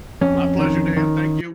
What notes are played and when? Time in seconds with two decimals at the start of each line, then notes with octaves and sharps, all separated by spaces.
0.21 F2 C#4
0.59 D#3
0.97 D#3